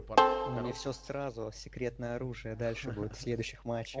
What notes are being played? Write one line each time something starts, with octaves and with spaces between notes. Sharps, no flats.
C4 A4